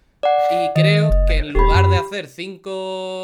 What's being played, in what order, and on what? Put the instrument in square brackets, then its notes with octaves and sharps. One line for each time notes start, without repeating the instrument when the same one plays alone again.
[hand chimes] D5 F#5
[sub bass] D#3 [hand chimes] D#5
[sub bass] F#1
[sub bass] D#1 [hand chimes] G4 B5
[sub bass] F#2